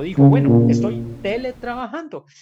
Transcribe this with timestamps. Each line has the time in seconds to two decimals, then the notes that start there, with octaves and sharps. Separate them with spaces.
0.18 C#3
0.48 A#2